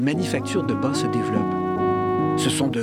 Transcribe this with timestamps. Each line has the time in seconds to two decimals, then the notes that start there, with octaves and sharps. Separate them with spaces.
0.14 G#1 A#3
0.41 C#4
0.55 D#3
0.68 C#4
0.95 D#3 F#4
1.36 F#2
1.77 G#1 F#4
2.18 D#3